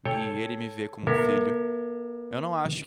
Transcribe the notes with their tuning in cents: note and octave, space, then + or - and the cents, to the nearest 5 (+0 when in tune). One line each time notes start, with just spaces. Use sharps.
A4 +0 C#5 +0 G5 +20
A#3 +40 A#4 -40 E5 +0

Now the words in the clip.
E ele me vê como um filho. Eu não acho